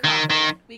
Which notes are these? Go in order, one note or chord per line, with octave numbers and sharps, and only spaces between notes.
D#3
D#3